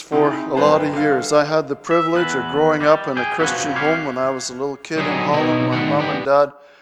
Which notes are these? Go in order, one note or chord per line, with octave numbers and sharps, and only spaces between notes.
C3 D#4 E4 G#4
B1 G2 B4 C5 G#5 A5
D3 F5
E5
E2 B4
G3
G#4 G5
G2 C4 F4 F#4 B4 C#5
G4 C#5 F5
D3 F#3 G3 D4 D#4 G#4
B2 B3 D#4 E4
A2 D#3 G3 F#5
B3 D4 G4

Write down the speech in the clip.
for a lot of years. I had the privilege of growing up in a Christian home when I was a little kid in Holland. My mom and dad